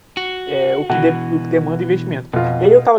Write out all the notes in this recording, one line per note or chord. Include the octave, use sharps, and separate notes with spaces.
F#4
B2 E3 F#4
F2 B2 F4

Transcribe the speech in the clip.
É, o, que de, o que demanda investimento. E aí eu estava